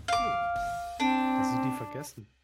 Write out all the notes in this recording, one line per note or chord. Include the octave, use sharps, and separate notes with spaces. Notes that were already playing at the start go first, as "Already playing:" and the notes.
F5 D6
C4 D4